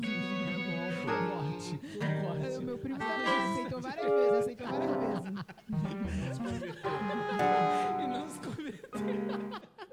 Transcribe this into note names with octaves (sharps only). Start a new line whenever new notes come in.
B3 C#5
F3 D4 G#4 A#4
D#3 F#3 G3
A3 G4
E4 C5 C6 D6
G#4 D5 F5
E2 G2 C3 E3 F3 E4
D#3
G3
D#2
C3
A#3
F#1 G4 G#4 C6
A#2 D3 F#3 G3 F#5
C#2 G#3 A#3 G4 D#6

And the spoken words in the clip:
Jesus. É bom, pô. Corte, o corte. É, O meu primo Aceitou também Jesus. aceitou várias vezes, aceitou várias vezes. Não se converteu. E não se converteu.